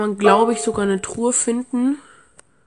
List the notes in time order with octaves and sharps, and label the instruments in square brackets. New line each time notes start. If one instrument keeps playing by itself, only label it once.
[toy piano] G#4 A4 F5 G#5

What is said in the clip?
man, glaube ich, sogar eine Truhe finden.